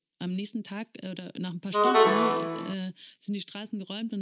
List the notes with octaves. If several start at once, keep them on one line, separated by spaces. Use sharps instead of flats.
G#3
F#4
A3
E3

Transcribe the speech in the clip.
am nächsten Tag äh, oder nach ein paar Stunden äh, sind die Straßen geräumt und